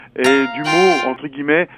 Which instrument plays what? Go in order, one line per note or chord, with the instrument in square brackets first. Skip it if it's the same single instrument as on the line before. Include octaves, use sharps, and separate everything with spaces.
[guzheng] F5 A#5
[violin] F4 G5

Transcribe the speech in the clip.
et du mot entre guillemets.